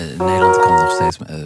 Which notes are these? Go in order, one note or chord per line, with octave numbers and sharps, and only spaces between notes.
F#3
A#4
A#5